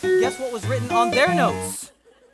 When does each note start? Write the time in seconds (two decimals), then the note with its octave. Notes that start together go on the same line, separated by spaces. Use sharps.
0.03 F#4
0.24 F#5
0.63 A2
0.90 F4
1.12 D5
1.27 F3
1.48 F#2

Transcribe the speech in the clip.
Guess what was written on their notes?